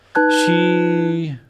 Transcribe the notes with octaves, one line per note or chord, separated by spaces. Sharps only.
D#4 B4 A5 F#6 G#6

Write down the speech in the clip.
Și